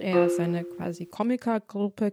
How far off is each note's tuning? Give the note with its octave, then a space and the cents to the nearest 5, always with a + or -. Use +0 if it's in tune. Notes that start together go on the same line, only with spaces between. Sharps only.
F4 +0 C5 +0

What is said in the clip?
er seine quasi Komikergruppe